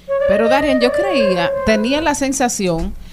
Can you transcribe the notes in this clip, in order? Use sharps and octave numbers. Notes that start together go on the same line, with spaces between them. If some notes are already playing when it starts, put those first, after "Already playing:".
C#5
D5
D#5
D#5
D#5
D5
C#5
D5
C#5
C5
C#5
C5
B4